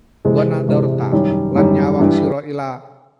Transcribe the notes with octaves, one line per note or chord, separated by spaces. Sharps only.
C3 E3 G#3
C3 E3 G#3
F#2 D#3 G3
F#2 D#3 G3
G2 E3 G3